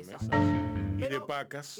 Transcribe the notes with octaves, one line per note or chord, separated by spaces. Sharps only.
A2
G2 B2 F3 A3 D4 A4 D5
F2 A2
E2 G2